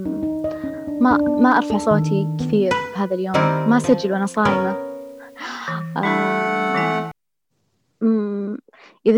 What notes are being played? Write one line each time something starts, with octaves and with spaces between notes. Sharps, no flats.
D#4
D#4
D#5
C#4
D4
D4
B3
A4
D#3
B3
B4
D#3 G3 C4 E4 A#4
F3
B3 C#4 A#4
E3
A3 D4 E4 F#5
E3 E4 G#5